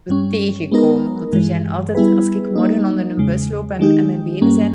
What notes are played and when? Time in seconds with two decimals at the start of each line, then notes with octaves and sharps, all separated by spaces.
0.09 G2 G3 C#4
0.71 G#3 B3 D#4 A#4
1.32 G2 E3 G#3
1.95 G3 B3 E4 G#4 B4
2.56 G3 A#3 D#4
3.17 E2 C#3 G#3
3.79 D#3 G#3 D#4 G4
4.41 G2 G3 A#3 C#4